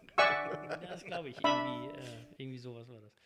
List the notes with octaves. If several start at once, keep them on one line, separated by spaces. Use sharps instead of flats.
D5 E5 F#5 G#5 C#6 E6
D4 E5 B5